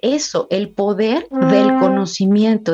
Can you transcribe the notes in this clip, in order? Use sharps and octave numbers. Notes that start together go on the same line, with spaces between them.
C4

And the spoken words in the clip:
eso, el poder del conocimiento,